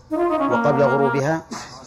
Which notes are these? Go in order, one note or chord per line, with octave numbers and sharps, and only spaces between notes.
D#4
F4
D#4
C#4
A#3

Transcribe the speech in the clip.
وقبل غروبها